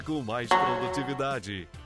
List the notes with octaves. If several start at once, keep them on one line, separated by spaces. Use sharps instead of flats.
F#3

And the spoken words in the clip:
com mais produtividade.